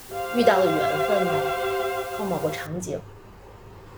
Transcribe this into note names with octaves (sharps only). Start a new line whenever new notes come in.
G4 C5 F5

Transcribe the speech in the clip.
遇到的缘分吗？和某个场景？